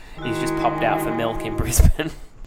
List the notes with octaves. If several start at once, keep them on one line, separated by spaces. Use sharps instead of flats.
D#3 G#3 E4 F#4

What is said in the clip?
he's just popped out for milk in Brisbane.